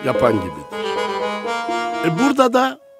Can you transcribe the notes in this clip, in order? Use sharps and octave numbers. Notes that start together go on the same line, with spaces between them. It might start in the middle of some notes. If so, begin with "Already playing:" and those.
Already playing: G#3 A4
C5
B4
G#3 A4
G3
G#3 B4
G3
G#3 B4
A#3 A#4
A#3 F4
A#3 E4
A#3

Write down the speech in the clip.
Yapan gibidir. E burada da